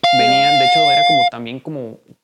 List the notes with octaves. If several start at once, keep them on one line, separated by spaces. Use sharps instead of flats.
F5